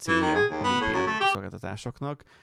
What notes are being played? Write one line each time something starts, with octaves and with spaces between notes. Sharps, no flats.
E3
D#3
G#4
D#2
B3
A2
F#2
A3
G4